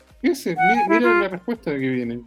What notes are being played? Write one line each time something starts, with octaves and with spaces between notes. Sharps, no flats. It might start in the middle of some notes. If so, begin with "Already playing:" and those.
F#5
G#5
E4
F4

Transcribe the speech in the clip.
Ese, mira, la respuesta de que viene.